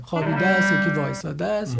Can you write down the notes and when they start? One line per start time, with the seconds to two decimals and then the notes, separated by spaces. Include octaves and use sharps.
0.16 D4
0.21 C3
0.26 G3
0.31 A#3
0.36 G3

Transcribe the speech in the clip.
خوابیده است یکی وایساده است.